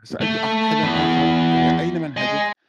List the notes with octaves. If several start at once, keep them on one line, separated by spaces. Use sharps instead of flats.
A3
E2 B4
D#5 G#5